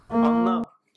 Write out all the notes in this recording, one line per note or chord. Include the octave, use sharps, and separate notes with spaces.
A#3